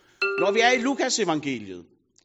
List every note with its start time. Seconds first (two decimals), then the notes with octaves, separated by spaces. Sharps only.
0.22 G4 F6
0.38 G4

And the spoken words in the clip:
Når vi er i Lukas evangeliet,